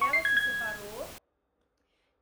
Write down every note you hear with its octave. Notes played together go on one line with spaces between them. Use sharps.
C#6
C7
G#6
G#6